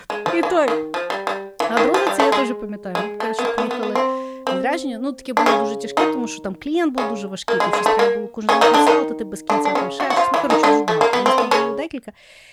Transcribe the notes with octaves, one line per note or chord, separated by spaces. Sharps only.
G#3
F3
E3
D#3
F3
G3
G3
E3
D#3
F3
G3
A3
G#3
G#3
A3
B3
A#3
B3
B3
B3
C4
C4
D4
C#3 C#4
D#3 D#4
C#3 C#4
A#3
G#3
G#3
A3
A#3
C#3 C#4
D#3 D#4
D3 D4
D#3 D#4
D3 D4
D4
C#3 C#4
F#3 F#4
F#4
F3 F4
E3 E4
D#3 D#4
D3 D4
A3
A#3
B3
C4
B3
C#3 C#4